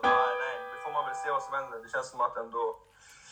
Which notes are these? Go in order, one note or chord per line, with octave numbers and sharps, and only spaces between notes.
B4 G5 D6 D#6 G#6